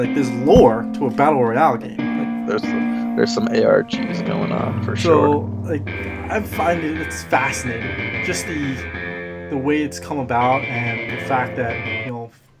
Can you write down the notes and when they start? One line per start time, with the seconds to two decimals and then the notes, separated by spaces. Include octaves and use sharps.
0.04 A3 C4
1.99 A#3 D4
2.63 A#3 D4
3.93 A3 C4
4.08 F3 A3
4.25 F3 A3
4.41 F3 A3
4.58 G2 A#2
5.86 E2 G2
6.52 E2 G2
6.73 F2
6.95 E2
7.32 A2 C3
7.48 E2
7.65 F2
7.80 E2 G2
7.98 G2 A#2
8.13 F2 A2
8.30 F2
8.46 E2
8.62 F2
8.78 E2
8.94 F2
10.40 A2
10.51 A#2
10.62 A2
10.74 A#2
10.86 A2
10.97 A#2
11.08 F2 A2
11.68 G2 A#2
11.85 A2